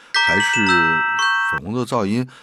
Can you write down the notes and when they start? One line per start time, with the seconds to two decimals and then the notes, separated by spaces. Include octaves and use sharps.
0.14 A#5 D6 G6 B6
0.27 B6
0.40 F#7
0.54 E7
0.67 A#5 E6 G6
1.19 C#6 G6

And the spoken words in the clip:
还是粉红色噪音，